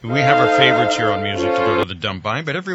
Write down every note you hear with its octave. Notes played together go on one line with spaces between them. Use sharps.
D#4 A4 C5 F5
C#4 F4 A4 C5